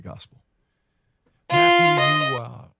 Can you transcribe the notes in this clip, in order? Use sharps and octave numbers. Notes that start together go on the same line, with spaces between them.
F4
D#5